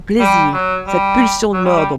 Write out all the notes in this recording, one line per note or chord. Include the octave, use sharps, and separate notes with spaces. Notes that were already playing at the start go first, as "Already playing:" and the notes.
G3
F#3
G3
F#3
G3
G3